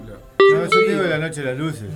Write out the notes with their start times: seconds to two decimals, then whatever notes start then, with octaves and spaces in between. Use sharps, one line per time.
0.40 G4
0.72 A4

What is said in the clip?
no. No, no yo fui, te digo de la noche de las luces.